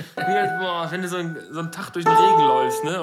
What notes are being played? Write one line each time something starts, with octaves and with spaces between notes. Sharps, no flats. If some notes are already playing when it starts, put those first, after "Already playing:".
F#5
A4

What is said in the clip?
Wie, boah, wenn du so, ein, so einen Tag durch den Regen läufst, ne?